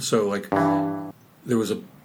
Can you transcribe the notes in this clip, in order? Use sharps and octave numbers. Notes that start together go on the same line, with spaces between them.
G2 E3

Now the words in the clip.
So, like, there was a